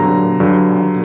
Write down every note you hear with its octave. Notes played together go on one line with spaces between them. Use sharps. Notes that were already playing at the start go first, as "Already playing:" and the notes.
Already playing: G2 D3 F#3 A#5
G2 D3 F#3